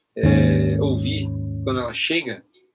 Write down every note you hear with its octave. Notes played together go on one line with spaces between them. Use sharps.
D#2 G#2 C#4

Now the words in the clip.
é, ouvir quando ela chega